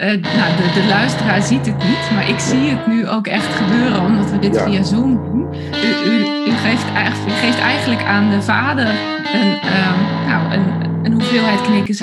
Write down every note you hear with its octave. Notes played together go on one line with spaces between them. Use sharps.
E2 C#3 E3 D#4
D#4
E4
F2 D3 D#4
D4
G#2 D#3
D#4
D#4
D4
G#2 E3 C#4
B3